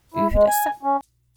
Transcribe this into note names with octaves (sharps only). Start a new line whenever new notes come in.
E4
G#3
G#5
C#4